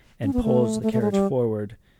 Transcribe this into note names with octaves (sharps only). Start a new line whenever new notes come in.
C#4
B3
A3
A3
A3
G#3
G3